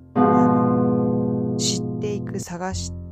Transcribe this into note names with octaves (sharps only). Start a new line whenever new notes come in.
G#2 B2 F3